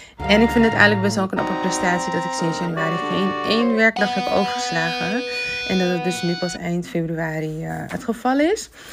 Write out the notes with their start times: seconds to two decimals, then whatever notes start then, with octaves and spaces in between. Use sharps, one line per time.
0.20 C#2 D3 G3 F5 A#5
0.71 A2
1.37 C4 D#4 F#4 D5 A#5
2.39 D2 D#4 A#4
2.76 G3 C4 C#4 F#4 D5
3.02 D3 G3 A4
3.60 F#3 C5 C#5
3.97 B4 F#5